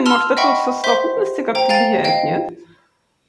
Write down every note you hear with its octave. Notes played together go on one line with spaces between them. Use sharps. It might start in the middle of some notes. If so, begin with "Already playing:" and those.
A5 C6 E6 F6 F7
D#5 E5 F#5 G5 B5 C#6
C5 E5 C6 G6 B6
C5 G5 A#5
F5 G5 G#5 A#5 A6 F7
D#5 F5 G5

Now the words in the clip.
Может, это вот все в совокупности как-то влияет, нет?